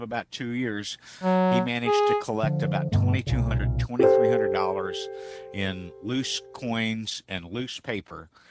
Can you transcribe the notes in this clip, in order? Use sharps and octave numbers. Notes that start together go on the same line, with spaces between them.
F#3
G#4
D3 F3
G2 B2 D3 A3
B1 A#2 C#3
G4 A4 C5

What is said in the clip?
about two years, he managed to collect about $2,200, $2,300 in loose coins and loose paper